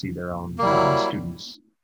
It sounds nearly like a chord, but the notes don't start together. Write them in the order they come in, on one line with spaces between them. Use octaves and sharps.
A#3 G3 E4 F#3